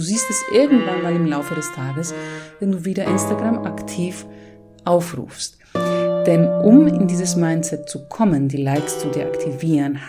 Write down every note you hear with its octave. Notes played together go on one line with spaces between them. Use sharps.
C5
E3
F4
D#3
G#2 E3 G#3 C#5
F3 D5
D#3 E3 F#4 G4 B4